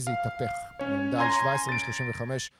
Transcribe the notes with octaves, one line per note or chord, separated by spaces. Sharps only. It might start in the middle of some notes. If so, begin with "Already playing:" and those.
F5
C#4 C#5
G#5 A#5 C6 G#6 A#6
A6 D7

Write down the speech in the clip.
זה התהפך. היא עמדה על 17 מ-35